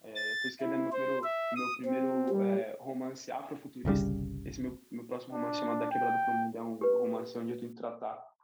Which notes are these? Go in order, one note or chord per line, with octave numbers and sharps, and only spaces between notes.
A6
E4
C5
E5
D#6
C4
G3
G1 C2 C#3 G3
D4
G5
G4 B4